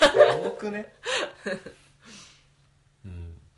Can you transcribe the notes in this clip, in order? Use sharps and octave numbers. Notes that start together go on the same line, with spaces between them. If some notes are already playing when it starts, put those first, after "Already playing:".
G4 A4 A#4 C5 D5 F5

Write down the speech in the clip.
重くね？うん。